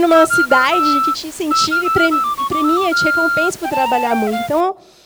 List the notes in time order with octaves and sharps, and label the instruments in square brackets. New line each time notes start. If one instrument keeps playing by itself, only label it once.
[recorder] E6
F6
F6
E6
E6
F6
E6
F6
E6
D6
C#6
D6
E6
D6
F6
G5
A5
A#5
A5
F5
G5
E5
F5